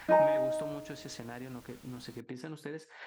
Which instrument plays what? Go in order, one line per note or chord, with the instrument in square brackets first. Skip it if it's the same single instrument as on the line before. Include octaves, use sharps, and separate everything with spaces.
[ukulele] D#4 D#5 G#5 A#5